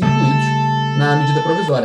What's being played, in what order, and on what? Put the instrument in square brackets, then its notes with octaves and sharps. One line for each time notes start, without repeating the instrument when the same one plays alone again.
[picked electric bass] C#3 G3 A3 [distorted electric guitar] A4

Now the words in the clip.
incluídos na medida provisória.